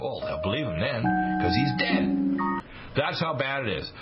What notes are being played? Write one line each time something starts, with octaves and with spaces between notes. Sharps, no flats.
D#5
G#1 F#3 D#4 F#5 G#5 G6
F3 G3 C4 C#4 F4
A#5 C#6 D#6 A#6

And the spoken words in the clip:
Well, they'll believe him then, because he's dead. That's how bad it is.